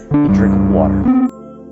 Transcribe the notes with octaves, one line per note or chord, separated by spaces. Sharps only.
D3 D4
C#2 G2 G3
B3 C4